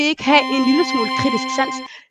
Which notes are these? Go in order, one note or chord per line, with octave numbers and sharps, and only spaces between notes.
C4 C6